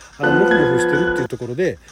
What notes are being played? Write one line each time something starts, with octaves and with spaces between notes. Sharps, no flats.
F3 B3 F#6
G#6
G#6
F#6
F#6